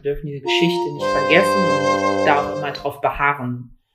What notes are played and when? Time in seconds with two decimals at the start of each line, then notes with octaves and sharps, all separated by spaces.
0.45 F4 A#5
0.99 G2 C5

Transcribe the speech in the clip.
dürfen diese Geschichte nicht vergessen und da auch immer drauf beharren.